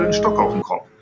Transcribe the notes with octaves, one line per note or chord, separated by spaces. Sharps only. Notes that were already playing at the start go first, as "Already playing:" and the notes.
Already playing: A#1 G#2 E3 G#3
A#2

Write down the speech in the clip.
den Stock auf den Kopf.